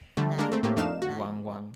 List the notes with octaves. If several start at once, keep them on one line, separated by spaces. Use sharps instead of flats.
D3 G3 A3
G#3 A#3 D4 A4 A#4
A3 C4
A2 A3 A#3 G4
F2 A3 D4 D#4 F5 E7
F#4